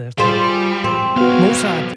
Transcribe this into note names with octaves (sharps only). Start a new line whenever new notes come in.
G3 F4 G#4 C5
C4
B1 B3 F#4 F5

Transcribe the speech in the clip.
ja. Astrid. Mozart